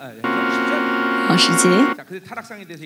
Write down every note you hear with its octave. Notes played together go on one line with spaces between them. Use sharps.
A#3 C4 C#4 F4 F#4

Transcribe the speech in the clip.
啊，时间。